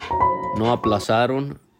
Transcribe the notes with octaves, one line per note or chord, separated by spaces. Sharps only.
A#5
B5
C#6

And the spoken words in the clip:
no aplazaron